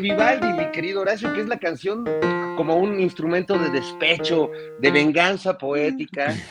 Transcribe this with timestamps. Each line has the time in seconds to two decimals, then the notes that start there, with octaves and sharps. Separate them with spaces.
0.09 D#4
0.19 D4
0.25 D#4
0.42 F4
0.58 D#4
1.25 D4
2.06 D#3
2.22 F3
3.54 F3
4.19 D#3
4.86 F3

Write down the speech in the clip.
Vivaldi, mi querido Horacio, que es la canción como un instrumento de despecho, de venganza poética,